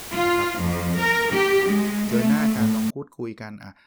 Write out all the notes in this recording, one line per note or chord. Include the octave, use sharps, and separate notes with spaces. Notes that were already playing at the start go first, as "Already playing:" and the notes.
F4
F2
A#4
G4
G#3
A3
A2